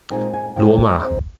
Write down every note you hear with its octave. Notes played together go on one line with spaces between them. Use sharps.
A#2 G#3 C4 D#4 G#5
G#5
A#2 F3 G#3 C#4 G5
C4 D#4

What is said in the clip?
罗马。